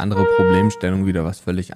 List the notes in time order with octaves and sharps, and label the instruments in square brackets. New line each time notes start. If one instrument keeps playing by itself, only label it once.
[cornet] A#4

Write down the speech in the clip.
andere Problemstellungen wieder was völlig